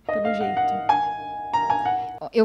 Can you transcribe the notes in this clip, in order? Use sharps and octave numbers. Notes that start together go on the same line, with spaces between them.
D#5
F5
F#5
F#5
G#5
A#5
G#5
F#5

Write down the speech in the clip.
Pelo jeito. Eu